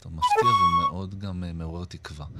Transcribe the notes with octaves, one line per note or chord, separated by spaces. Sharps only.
B5
G#5
A4
C#6